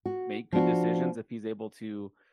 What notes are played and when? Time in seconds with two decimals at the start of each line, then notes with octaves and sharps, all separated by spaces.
0.05 F#4
0.52 F3 B3 D4 F#4